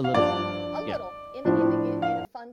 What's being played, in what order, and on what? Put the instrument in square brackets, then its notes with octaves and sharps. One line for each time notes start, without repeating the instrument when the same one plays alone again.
[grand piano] F5
[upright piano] G2 F3 D4 [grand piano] D5
[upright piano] A2 F3 D4
[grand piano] F5